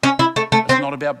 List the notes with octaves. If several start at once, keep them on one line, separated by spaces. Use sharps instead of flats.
C#4
E4
A3
A3
C4